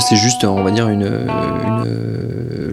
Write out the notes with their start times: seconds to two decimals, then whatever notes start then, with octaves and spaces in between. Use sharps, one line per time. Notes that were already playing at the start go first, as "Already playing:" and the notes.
Already playing: B3
0.57 A#3
1.28 A3
1.64 A3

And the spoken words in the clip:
c'est juste, on va dire, une, une